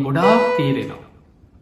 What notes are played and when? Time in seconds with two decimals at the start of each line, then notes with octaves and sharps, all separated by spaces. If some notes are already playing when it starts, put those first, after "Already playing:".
0.22 B4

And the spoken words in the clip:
ගොඩාක් තේරෙනවා.